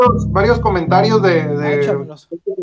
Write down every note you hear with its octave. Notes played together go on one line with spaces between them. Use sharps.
C#2 G#2 E3 G#3
C3 F3